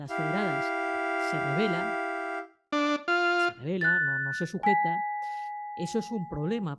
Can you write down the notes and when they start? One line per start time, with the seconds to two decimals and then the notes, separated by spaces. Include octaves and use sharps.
0.09 E4 G4 F5
2.72 D4
3.08 F4
3.81 F#6 A6
4.63 G#5 B6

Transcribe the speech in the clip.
las federadas se revela, se revela, no, no se sujeta, eso es un problema